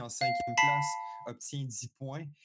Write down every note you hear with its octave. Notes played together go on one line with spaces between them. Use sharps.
F5
A5 B5 B6 C7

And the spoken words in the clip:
en cinquième place, obtient 10 points.